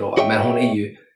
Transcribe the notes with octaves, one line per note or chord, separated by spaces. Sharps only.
F#4 G#4 C#5 D#5 E5 G5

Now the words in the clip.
Då. Men hon är ju